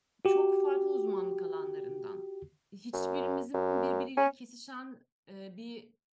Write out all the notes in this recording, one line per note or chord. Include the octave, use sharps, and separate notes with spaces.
F#4 G4
F#2
F#2
C#4